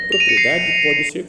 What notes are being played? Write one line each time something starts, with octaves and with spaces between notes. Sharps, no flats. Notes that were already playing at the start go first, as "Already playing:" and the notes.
Already playing: A#6
F7
D#7
C#7
C7